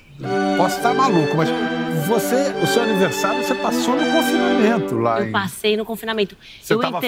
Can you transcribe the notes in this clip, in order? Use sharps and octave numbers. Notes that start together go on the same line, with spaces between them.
G3 D4 F#5
D3 G3 D4 G5
A5
E3 B3 E4 G5
G3 D4 G5
F#5
D3 G3 C#4 G5
A5
G3 D4
E3 B3 E4
G5
G3 B3 D4